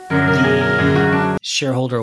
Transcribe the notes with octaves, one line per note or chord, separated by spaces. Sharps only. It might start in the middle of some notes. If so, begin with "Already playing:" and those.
Already playing: F#4
F#2 D3 F#3 A#4
A#4
G#4
A#4
F#2 D3 F#3 G#4
F#4
D4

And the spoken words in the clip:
the shareholder